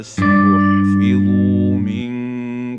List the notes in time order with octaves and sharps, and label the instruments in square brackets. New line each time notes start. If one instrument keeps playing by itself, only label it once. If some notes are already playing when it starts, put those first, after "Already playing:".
[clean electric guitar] G2 D5